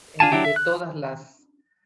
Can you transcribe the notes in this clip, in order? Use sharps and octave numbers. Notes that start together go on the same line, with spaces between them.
D4 F4 G#5 A5
F#3 D4 E4 G4
E5
F#6